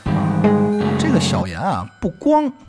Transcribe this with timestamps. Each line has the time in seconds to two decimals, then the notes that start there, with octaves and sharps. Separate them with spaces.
0.06 G#2 D#3 E3 G3
0.44 G#3
0.80 F#2 C#3 F#3 A3